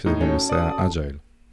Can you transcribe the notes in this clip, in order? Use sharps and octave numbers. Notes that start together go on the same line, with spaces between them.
A2 D#4
C#4 F#4 A4
D5 D#6